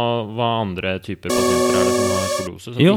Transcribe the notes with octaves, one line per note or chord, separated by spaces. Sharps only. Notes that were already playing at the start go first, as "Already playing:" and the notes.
B2 C#5 D5 C#6